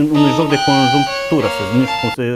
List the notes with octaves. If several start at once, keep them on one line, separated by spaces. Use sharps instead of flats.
D#4 A4
G5 F#6
C#5
A#3 C#5
F5 A5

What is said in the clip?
unui joc de conjunctură, să zic, nu știu cum să